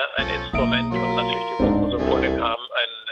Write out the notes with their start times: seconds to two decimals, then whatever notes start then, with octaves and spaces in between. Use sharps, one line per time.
0.18 B1 F3 C#4 A4
0.53 B1 A#3 E5 A#5 D#6 D7
0.92 F#3 F4 A#4 B6
1.60 D1 G#2 B3 C4 D4
1.99 C2 A3 G#4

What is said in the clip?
ein Instrument und natürlich die Bochumer Symphonik haben ein,